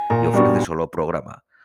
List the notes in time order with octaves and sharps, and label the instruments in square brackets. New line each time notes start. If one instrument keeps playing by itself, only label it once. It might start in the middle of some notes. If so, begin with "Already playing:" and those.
Already playing: [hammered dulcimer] G#5
[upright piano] A#2 [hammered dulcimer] A#5
[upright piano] G3 B3 D4 F#4